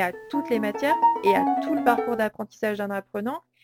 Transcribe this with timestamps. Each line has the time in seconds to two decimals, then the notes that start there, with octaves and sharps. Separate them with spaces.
0.13 A4
0.33 E4 A#5
0.55 C#4
0.74 A4 A5
0.89 A#5
0.95 E4
1.02 A#5
1.15 A4 B5
1.26 A#5
1.35 C#4 G#5
1.47 F#5
1.57 C#4 E5
1.67 E5
1.77 C#4 F5
1.88 G5
1.98 A4 G5